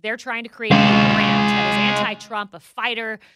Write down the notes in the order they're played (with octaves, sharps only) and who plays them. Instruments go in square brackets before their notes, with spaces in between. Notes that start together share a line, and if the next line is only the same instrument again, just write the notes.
[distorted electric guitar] G#3 F5